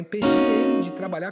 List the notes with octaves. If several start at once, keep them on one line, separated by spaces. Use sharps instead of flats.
A#3 C#4 D#4 F#4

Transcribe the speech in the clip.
impedir ele de trabalhar